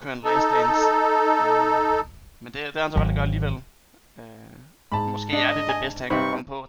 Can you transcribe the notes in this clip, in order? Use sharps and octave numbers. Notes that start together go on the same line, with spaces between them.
D#4 A4
G#1 F#3
G#2 A5 B5
D4 D#5
G#5
G2 C3 D#4 C5 B5 C#6